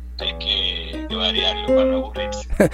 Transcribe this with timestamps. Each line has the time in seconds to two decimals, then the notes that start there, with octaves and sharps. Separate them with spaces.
0.20 E2
0.93 D#4
1.10 A3
1.37 G#4
1.68 C4
2.16 G#2